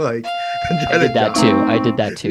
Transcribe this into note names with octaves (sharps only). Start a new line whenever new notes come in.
F5
A3 C4 D#4 C#6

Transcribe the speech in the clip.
Like I did that too. I did that too.